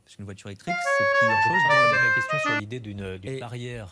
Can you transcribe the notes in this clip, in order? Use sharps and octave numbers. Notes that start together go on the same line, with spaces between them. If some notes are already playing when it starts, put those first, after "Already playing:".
F5
C#5
C#5
A5
A#5
D5
C5
D#5
D4